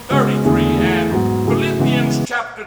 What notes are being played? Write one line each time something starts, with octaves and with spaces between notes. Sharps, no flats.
C#3 G#3 B3 F#4
E2 D3 A3 E4 G#4
E3 A3 E4 G#4
G#2 F#3 B3
C#3 F#3 A3 E4 G#4
C#3 E3 G#3 B3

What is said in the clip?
33. And Philippians chapter